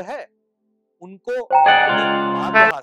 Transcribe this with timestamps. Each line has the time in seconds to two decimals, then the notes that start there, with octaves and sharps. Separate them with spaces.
1.50 C5 G5 A#5
1.66 G#4 D5 D#5 F#5
1.89 C#2 F4
2.54 A3